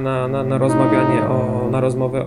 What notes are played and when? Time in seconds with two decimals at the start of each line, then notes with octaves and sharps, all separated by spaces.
0.15 A2
0.69 D#4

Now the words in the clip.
na, na, na rozmawianie o, na rozmowę